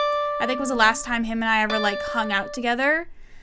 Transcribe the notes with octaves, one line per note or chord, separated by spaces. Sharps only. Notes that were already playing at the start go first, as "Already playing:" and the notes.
Already playing: D5
D5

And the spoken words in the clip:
I think was the last time him and I ever like hung out together.